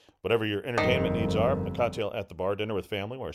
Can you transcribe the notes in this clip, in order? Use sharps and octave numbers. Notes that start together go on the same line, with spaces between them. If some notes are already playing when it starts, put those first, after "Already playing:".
G1 F2 D#3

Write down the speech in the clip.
Whatever your entertainment needs are, a cocktail at the bar, dinner with family, or a